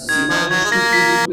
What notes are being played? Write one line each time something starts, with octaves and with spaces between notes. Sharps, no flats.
D#3 G#6
F3 G#6
F#3 G#6
G#3
A#3 A#6
B6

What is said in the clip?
as imagens que o público,